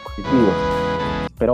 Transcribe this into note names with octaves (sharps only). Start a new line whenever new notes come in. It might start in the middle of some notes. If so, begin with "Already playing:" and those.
Already playing: C#5
E2 C#3 G#3 B3 B4
E2 C#3 G#3 B3 A4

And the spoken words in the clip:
positivos. Pero